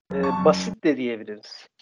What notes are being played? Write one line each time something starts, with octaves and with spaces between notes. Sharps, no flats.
F#1
A5 C#6
F#2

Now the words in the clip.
Ee, basit de diyebiliriz.